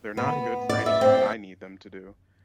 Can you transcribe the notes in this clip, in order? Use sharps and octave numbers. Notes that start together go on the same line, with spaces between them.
B3
D5
E5
C4